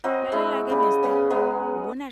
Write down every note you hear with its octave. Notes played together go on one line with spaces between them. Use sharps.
F#3 C4 F#4 D#5
G#3 E4
C#3 G3
D#5
C#3 B3 C#4 G#4
F#3 G#3 B3